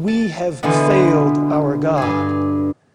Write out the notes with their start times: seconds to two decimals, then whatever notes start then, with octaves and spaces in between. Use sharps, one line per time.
0.08 A5
0.63 B2 D3 E3 G#3 B3
0.90 B4
1.98 G2 G#4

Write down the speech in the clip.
we have failed our God,